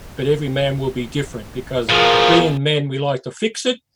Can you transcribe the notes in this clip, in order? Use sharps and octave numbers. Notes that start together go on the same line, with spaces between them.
B2 F3 F4 G#4 A#4